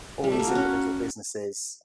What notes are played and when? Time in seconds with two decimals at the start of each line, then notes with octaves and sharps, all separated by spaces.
0.24 G3
0.32 A3
0.40 A#3
0.47 F#4
0.55 C#4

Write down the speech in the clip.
all these individual businesses.